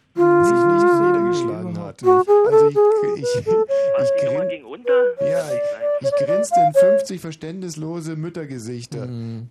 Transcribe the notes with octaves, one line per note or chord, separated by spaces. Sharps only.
F4
F#4
G#4
B4
A4
G#4
A4
G#4
B4
A4
C#5
B4
C#5
D5
D5
C#5
D5
C#5
D5
F5
C#5